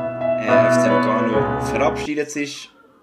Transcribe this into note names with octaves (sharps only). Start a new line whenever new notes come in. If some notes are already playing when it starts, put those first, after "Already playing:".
Already playing: B2 B3 E4 E5
E5
B2 B3 E4 E5
C#5
B4
C#2 B2 G#3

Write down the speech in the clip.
Äh, FC Lugano verabschiedet sich